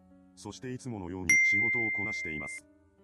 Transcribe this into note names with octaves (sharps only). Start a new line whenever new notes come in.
C7